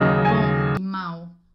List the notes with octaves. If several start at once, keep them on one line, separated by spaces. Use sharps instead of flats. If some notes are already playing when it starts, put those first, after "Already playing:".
Already playing: D#2 C#3 F#3 D#5
G#5